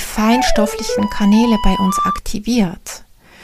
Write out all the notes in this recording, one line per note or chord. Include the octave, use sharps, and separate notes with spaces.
A5
F#5
E5
D5
A4
A4
B4
B5
A5
B5
D6